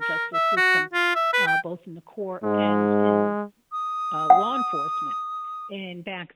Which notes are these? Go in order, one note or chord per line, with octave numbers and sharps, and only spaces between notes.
A#4
E5
F#4
F4
E5
B4
G5
G#2 G#3
D#6
F#5